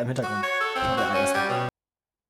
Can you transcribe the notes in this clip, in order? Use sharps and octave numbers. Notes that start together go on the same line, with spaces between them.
F#4
C#5
A4
C4
F#4
C#4
G3
B2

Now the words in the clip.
im Hintergrund. Bei der ersten.